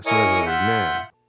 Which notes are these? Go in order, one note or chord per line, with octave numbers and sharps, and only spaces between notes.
E4 A#4 C#5 D#5 G#5 A#5
F4 E5 F#5 G6